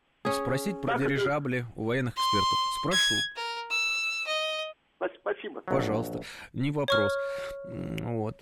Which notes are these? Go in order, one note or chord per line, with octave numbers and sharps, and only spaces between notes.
C#4 G#4
C6
G#6
A#4
E6
D#5
A#1 F#3
C#5 C#6 F6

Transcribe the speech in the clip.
Спросить про Так это- дирижабли у военных экспертов. Спрошу. Спас- Спасибо. Пожалуйста, не вопрос. Вот,